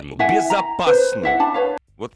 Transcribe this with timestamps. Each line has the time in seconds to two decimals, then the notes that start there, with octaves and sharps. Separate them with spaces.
0.19 E4 E5 F#5 G#5
0.50 A#5
0.86 B4 C5
1.23 E4 E5 F#5
1.40 D4 A5 B5
1.54 B4 C#5 F5